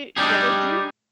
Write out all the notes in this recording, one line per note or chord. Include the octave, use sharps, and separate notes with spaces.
G3 D4 D#4 G4 G#4